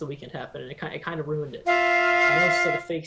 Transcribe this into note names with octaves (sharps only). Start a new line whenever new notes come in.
F4 E5 F5